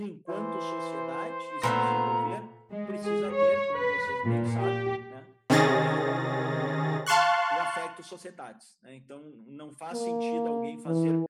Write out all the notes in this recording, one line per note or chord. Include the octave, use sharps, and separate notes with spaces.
E3 C5
A#2 A3 B3 B4 A#5
G#3
G#4
C#5
B4
A#2
G4
C3 D#3 C#4 G#4 A6 A#6
F5 A5 C6 C#6 F#6
A#3
E3